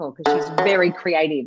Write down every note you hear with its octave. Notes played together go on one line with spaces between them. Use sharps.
D3
F#3